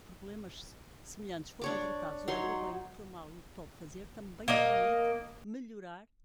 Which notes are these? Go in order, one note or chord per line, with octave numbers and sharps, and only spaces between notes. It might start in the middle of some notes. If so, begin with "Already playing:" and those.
D4 C#5 D6
F#3 D#4 C#5 C6
A#3 D#5